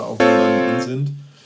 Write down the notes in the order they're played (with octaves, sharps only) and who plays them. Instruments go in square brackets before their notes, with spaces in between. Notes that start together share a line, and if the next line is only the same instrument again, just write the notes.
[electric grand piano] C4 F4 A4 C#5